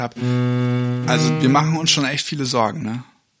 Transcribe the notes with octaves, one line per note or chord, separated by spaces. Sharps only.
B2
D#3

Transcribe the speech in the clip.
habe. Also wir machen uns schon echt viele Sorgen, ne?